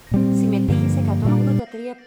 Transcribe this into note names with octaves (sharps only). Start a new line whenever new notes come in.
A#2 G3 C4
G2 D3 F3 A#3
A#2 G3 D4